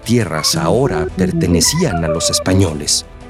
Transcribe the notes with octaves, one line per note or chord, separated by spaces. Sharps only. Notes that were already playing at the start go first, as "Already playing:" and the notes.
C#6
E3
F#4
F#3
E3
B3
B5
F5
D5
C#4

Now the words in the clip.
tierras ahora pertenecían a los españoles.